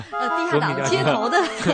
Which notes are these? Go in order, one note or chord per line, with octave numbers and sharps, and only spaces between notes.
G#4 F5
E4
E4
E4
A3
C4
G#4
A3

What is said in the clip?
呃地下党接头的